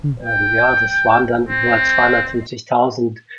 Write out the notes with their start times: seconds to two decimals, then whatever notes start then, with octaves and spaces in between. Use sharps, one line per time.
0.23 G5
1.49 C4